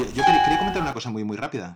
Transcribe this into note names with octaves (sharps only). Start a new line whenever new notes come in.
F#4 G5 G#5